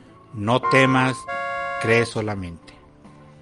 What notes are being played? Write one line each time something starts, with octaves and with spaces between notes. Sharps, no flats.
F#4 A#4 C6
C#5 F5